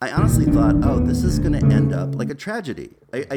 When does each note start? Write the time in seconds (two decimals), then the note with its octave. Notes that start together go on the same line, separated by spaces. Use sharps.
0.17 C2 A#2 D#3
0.47 D#1 A1 D#3 D4
0.85 D#2 A2 B3
1.24 D#1 D2
1.62 C#3 A3